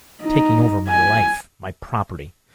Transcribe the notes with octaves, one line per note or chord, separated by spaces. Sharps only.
D#4
G#5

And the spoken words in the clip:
taking over my life, my property,